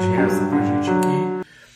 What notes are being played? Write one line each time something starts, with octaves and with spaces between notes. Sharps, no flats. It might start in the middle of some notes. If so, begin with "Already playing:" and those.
Already playing: F#3
G2
D3
F#3